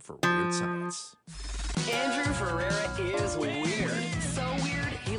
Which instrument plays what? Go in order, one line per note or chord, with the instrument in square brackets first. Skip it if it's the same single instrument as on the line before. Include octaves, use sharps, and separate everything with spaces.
[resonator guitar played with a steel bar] F3
[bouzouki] F4 G#5 [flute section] C#5 B5 F6
[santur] D4 F4
[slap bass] E3 A3 D4